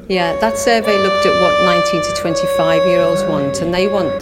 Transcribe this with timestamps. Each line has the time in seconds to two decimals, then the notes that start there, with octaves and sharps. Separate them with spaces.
0.13 C#5
0.84 D5
2.27 C#5
3.71 C#5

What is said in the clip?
Yeah, that survey looked at what 19 to 25 year olds want, and they want